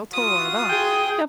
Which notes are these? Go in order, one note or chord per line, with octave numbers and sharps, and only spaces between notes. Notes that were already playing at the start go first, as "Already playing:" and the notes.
F4 F#4 D#6
G#4 G5